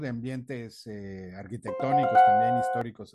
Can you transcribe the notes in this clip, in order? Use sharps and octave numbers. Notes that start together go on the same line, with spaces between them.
C5
F5
F#5
F5
F#5